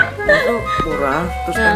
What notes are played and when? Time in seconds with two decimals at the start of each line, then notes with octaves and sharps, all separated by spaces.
0.17 G#4
0.31 E5
0.66 D#6
0.90 B4
1.28 F#5
1.55 G#6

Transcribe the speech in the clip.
itu murah terus Nah.